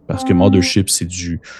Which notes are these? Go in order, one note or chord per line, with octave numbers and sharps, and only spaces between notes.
C4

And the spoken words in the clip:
Parce que Mothership, c'est du